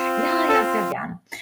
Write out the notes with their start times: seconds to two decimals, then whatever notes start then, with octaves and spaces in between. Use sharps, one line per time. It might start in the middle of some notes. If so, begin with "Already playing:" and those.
Already playing: C4 F4
0.49 A4